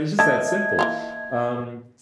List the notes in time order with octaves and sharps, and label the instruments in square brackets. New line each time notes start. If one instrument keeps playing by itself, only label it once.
[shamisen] D3 A3 [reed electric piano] D#5 E5 A5 [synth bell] G#6
[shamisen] E3 A#3 F4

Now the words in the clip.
it's just that simple. Um,